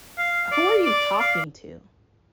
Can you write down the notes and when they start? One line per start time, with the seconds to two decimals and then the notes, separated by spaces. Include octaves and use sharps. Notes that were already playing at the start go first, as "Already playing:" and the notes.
0.18 F5
0.52 D5
0.86 D5
1.20 F5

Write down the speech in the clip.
who are you talking to?